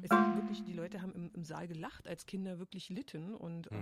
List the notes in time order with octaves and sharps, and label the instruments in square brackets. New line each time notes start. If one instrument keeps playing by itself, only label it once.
[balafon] G#3 A3 F4 C6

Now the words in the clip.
es wirklich, die Leute haben im, im Saal gelacht, als Kinder wirklich litten und ähm,